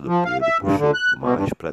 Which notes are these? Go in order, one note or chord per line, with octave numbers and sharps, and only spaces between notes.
F3
F5
E5
G2
D3
F#6
B2
G2